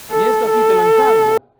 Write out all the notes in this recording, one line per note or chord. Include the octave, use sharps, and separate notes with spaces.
A4
A4